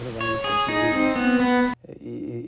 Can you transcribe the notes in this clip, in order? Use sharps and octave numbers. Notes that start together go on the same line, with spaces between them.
C#5
G#4
D#4
C4
B3
B3